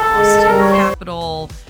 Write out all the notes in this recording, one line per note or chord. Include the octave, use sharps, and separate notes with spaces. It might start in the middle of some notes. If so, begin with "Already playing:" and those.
Already playing: A4
G#3
A4
G3 A#4
C#5
C5